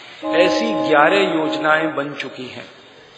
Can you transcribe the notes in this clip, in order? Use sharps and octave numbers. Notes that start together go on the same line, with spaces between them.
D#4 C#5 D#5 G#5 C6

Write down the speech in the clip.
ऐसी 11 योजनाएँ बन चुकी हैं।